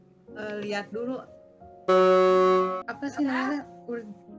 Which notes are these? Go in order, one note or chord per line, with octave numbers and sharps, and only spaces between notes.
F#3